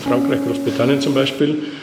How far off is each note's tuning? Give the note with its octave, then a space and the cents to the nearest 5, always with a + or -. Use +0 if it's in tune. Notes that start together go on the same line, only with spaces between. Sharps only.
C#4 +5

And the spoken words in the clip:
Frankreich, Großbritannien zum Beispiel.